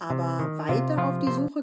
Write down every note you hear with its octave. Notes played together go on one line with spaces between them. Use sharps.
C3
D#3
C3 F4
F3 F4
C3 C5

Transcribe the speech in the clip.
aber weiter auf die Suche